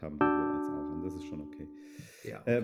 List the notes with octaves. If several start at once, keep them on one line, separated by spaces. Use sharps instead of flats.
D4 F#4 A5 D6 E6 G6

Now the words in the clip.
haben, sowohl als auch. Und das ist schon okay. Ja, okay.